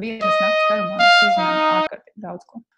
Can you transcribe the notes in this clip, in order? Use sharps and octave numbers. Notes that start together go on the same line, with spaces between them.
D#5
F5
D#4